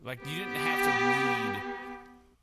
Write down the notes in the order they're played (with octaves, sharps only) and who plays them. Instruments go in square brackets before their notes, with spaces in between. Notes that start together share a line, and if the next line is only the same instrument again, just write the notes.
[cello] B3 G4